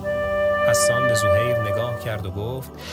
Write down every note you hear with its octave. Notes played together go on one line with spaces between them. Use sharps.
D5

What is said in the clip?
حسان به زهیر نگاه کرد و گفت